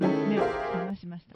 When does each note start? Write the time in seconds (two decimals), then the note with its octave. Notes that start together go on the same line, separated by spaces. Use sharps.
0.01 D#3 A3 C#4 E4 G#4 A4
0.37 G4 G#4 A#4 C5 E5 F5